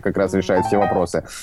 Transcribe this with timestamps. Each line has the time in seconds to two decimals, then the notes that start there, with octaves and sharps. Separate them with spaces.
0.21 F#3
0.57 A2 A5
0.65 G5
0.74 F#5
0.81 D#5 G5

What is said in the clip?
как раз решает все вопросы.